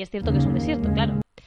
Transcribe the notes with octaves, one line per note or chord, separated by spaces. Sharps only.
D#2 C#3 A#3
A#3
D#2 C#3 G#3